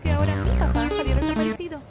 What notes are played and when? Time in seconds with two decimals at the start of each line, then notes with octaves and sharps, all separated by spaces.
0.05 E2
0.19 G2
0.45 B1
0.75 D4
0.91 G#4
1.07 C2
1.22 D#4
1.36 A3